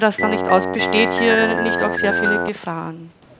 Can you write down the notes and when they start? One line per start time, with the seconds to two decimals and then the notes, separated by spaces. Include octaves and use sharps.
0.18 F#2 B6
0.49 A#6
0.79 F#2 B6
0.98 B6
1.18 A#6
1.30 G#6
1.38 F2 A6
1.57 G#6
1.69 G#6
1.78 A6
1.97 F2 G#6
2.11 G6
2.25 F#6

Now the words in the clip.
das dann nicht aus, besteht hier nicht auch sehr viele Gefahren